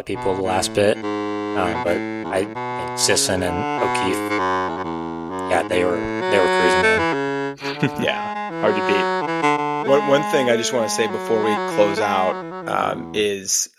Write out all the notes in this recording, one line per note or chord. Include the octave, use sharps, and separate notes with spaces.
B2
A2
A2
G#2
A2
B2
A2
E2
F#2
G#2
A2
B2
B2
C#3
D3
B2
G#2
G#2
F#2
E2
F#2
E2
F#2
G#2
A2
G#2
A2
F#3
A3
E3
C#3
C#3
D3
G#3
G#3
E3
F#3
D3
E3
D3
D3
A3
G#3
A3
G#3
F#3
G#3
F#3
E3
A3
G#3
F#3
E3
F#3
E3
F#2
E2